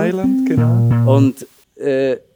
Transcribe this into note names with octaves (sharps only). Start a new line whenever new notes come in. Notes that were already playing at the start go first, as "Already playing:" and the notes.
C4
A#2
A#2